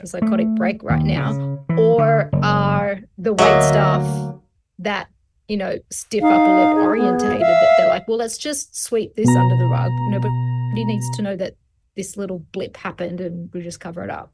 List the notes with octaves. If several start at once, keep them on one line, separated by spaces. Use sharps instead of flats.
A3
D#2
C#3
E3
D3
F#1
D2 F#3 A#3 D#5 E5
D#4 F5
G#4
B3
E5 F5
B2 A#5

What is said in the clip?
a psychotic break right now or are the wait staff that you know stiff upper lip orientated that they're like well let's just sweep this under the rug. Nobody needs to know that this little blip happened and we'll just cover it up.